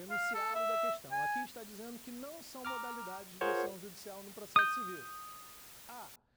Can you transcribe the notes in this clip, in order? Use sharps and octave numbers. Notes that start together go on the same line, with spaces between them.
F5
A4
E5
G#5
A#5 D6 F6
F4 G#4 A#4 C5 C#5 F#5
D#6 G6